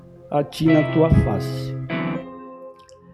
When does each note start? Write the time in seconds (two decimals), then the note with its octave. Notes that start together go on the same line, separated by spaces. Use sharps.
0.66 C3 E4 E5
1.90 D3 E3 F#3 B3 C4 E4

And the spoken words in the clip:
a ti na tua face.